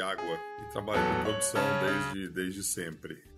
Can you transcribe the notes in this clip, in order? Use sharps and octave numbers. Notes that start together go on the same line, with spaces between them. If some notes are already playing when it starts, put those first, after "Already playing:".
G#4
D#1 E2 F#3 B3 A4 F#6
C#5 F#7
C#3 C#4 A5
C#3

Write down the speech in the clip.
Água e trabalho com produção desde, desde sempre.